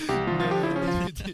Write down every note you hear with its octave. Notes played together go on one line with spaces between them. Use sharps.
C2 G4
F3 F4
F4
F3
G4
F3 E4
C#4
F3
F4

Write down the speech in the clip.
Mais euh,